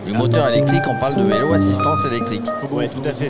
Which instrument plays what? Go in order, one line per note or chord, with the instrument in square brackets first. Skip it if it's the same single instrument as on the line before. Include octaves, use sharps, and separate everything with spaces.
[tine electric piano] A#2
D5
C#3
G5
G3
D#5
G2
D#6
A#3
D#5